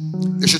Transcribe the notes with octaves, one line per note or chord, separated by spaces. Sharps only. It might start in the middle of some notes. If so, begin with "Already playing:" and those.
Already playing: D#3
F#3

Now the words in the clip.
Deixa eu